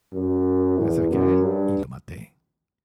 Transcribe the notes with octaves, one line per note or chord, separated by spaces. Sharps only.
F#2
E2
F#2
G2